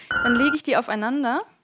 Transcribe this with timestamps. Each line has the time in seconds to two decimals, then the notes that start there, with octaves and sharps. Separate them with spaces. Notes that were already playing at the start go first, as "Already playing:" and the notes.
0.11 F#6
0.16 F6
0.26 F#6
0.36 F6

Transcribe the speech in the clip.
Dann lege ich die aufeinander.